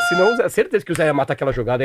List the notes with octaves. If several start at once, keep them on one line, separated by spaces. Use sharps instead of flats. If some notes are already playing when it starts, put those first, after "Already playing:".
Already playing: F5